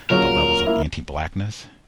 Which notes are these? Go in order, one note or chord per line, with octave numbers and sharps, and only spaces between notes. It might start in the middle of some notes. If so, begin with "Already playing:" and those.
A#2 F#3 C#4 G#4 A#4
A#3 E4